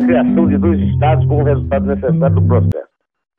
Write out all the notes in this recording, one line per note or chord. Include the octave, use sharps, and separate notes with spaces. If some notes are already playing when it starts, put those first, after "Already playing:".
Already playing: B3
G1
G3
F2
F2
C3
C3
E2
E2
A1
G3
G1
E3
G2
A#3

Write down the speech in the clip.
criação de dois estados como resultado necessário do processo.